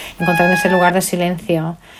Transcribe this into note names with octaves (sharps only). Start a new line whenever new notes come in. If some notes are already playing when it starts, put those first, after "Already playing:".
G#5
A5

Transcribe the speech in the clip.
Encontrando ese lugar de silencio,